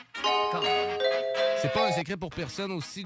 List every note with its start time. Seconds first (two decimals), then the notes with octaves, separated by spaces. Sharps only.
0.24 G#4 D#5 F#5 G#5 C6
0.62 G#4 D#5 F#5
1.00 C5 E5
1.38 C5 E5
1.76 C5 D#5 F#5 G#5